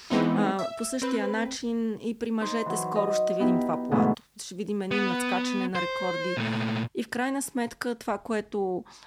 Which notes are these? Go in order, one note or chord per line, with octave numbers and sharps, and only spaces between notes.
E3 G#3 B3 C4 D#4 E4
E5
C4 B4
D#4 C5
E3 F#3
D#5
B3 D#4 E4 G4
G#2 B2 D3 E3 F#3 A3
B3
C5
A#2 A3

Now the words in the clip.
А, по същия начин и при мъжете скоро ще видим това плато. Ще видим едни надскачане на рекорди. И в крайна сметка това, което